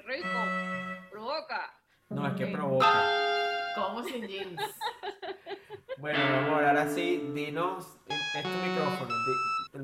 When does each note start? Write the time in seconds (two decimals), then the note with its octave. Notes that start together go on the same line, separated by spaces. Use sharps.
0.18 F#3 E5
2.11 F#3 G#3 A3
2.80 G#4 F5 G5 A5 D#6 E6 G6
6.13 C#4 D4 A4 E5 F5
8.10 G#5
8.45 F#3
9.10 E6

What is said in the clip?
rico, provoca. No, es que Eh. provoca. Como sin jeans. Bueno, mi amor, ahora sí, dinos, es tu micrófono, di- el